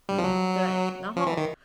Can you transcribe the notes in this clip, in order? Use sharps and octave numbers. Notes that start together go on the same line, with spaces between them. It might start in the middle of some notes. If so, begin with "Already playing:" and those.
G3
F3
F#3
F3
E3
D#3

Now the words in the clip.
嗯，对，然后。